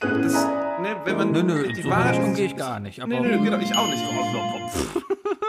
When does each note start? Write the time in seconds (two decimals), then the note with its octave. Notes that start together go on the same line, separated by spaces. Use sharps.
0.01 A2 B3 C#4 G#4 F#6 D#7
0.33 D5 E5 G#5 A#5 B5 D#6
1.07 E3 G#3 A#3
1.56 A#6
1.85 F2 B2
2.04 C#3 G#3 C5 G#5 D7
3.24 A#2 F#3 G#3 D4 F4
3.74 F#7